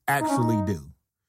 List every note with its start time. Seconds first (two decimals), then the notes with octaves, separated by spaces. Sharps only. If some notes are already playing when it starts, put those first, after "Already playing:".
0.21 D#4
0.29 C#4
0.37 D#4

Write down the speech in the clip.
actually do?